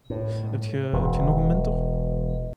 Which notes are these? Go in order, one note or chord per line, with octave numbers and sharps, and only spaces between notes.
A2
E1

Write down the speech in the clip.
Ehm, Heb, je, heb je nog een mentor?